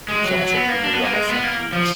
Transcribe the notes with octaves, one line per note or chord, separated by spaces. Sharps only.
G#3
F#3
F#3
B3
A#3
D4
B3
A#3
G#3
B3
A#3
F3